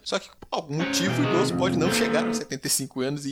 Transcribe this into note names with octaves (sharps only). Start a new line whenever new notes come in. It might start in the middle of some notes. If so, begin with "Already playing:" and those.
C#4 C5 C#5 F#5
B2 E3 F5 G5
C3 D#3 G#3 A#3 F#4
C2 F2
A#3 B3 A4 C5 G5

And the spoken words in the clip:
Só que por algum motivo o idoso idoso pode não chegar aos 75 anos e